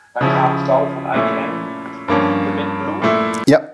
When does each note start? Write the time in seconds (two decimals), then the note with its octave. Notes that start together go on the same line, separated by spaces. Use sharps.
0.21 C#3 F3 C#4 E4
1.14 A#2 A3 C#4 E4
2.08 G2 F3 A#3 C#4
3.02 A#2 A3 E4